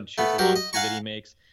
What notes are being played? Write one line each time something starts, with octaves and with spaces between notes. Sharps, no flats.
A3 B3
F#3 G4 A#4
D#5
F5 F#5 G#5 A#5 C#6